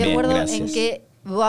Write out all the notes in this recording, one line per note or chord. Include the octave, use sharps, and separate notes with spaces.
D#4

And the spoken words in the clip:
de acuerdo gracias. en que va